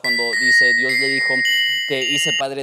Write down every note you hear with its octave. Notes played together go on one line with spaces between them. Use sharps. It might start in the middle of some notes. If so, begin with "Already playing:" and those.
B6
A#6
C7
F#7
F7
F7